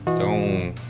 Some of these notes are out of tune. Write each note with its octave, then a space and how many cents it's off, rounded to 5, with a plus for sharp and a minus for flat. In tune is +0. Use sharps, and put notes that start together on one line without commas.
E3 +0 F#4 -30 D#5 -10